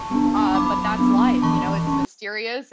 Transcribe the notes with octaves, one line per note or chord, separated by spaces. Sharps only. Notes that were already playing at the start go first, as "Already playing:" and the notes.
Already playing: A5 C#6
B3 D4
F#3 B5 D6
B3 D4
E3 A5 C#6
C#4